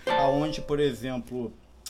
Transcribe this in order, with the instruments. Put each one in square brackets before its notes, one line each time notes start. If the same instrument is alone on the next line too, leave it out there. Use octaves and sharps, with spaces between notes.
[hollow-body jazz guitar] C5 D5 A5